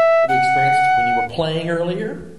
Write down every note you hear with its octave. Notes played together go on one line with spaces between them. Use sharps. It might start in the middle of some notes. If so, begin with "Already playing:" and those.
Already playing: E5
F#5